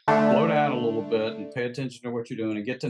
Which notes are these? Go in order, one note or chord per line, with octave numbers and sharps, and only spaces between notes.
D3 A3 D4